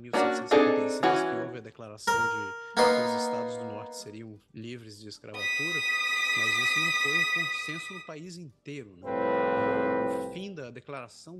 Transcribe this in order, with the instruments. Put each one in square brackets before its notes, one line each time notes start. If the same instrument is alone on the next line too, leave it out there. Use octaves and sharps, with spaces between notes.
[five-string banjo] A#3 C#4 D4 F#4
C4 D4 D#4 G#4 A4
E3 C#4 F#4
[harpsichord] A#4
A#3 B3 D#4 C6
[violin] D#6 B6
[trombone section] C2 A2 F3 C4 B4